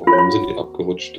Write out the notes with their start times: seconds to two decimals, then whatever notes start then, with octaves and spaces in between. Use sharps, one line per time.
0.07 F4
0.13 C#5
0.18 F4